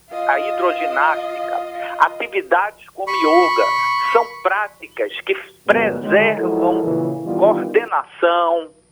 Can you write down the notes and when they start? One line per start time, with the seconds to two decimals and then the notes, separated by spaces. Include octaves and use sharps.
0.10 F4 D#5 F5
3.07 B5 C#6
5.67 D2 G2 A#2 F#3 G#3 B3
6.02 D3 D#3 F#3 G#3
6.37 F3 F#3 G#3 E4 A4 A#4
6.84 A#2 C#3 E3
7.25 D#3 E3 G3 B3 D#4 F4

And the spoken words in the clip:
a hidroginástica, atividades como yoga, são práticas que preservam coordenação,